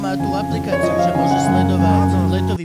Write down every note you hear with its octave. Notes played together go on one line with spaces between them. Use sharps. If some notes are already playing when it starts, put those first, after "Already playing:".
Already playing: C#3
F2 G#5
F2
C#5
F3 D#5
F5
C#3 G#5
F#5
G#5
F#2 F#5
F#2 G#5
F#3